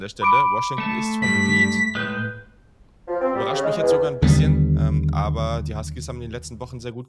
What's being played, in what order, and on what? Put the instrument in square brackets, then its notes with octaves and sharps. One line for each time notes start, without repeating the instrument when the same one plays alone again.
[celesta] B5 D6 D7
[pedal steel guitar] A3 A5
[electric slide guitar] G2 G3 [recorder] B6
[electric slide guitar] A2 [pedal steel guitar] G#3 B4 G6
[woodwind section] F3
C4
G3
C#3
G#3
E2
[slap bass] D#2 D3 G3 B3